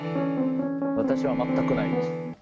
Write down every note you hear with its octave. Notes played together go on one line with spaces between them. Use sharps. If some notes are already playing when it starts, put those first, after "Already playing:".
Already playing: D3 E3
C#4
C4
C#4
C#4
D3 E3 C4
C4
B3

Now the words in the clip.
私は全くないです。